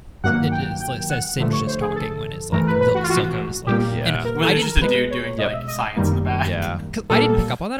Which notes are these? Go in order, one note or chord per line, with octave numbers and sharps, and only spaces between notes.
G2 D#3 F#3 A#3 F#5
G5
G5
F#5
G2 D3 F3 A3
C#5
C5
G#4
A4
G2 E3 A3 A#4
B4
B4
F#4
F4
F#4
A#2 G3 A#3 G4
A#4
A4
A#4
B2 G#3 B4
C#5
D#5
E5
D#5
F#2 D#3 G3 A#3
A#2 G3 A#3 A4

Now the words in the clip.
it is it says Singe is talking when it's like Vil- Silco's like Yeah. and Mm-hmm. When I there's didn't just a pick, dude doing Yep. like science in the back. Yeah. Cause I didn't pick up on that.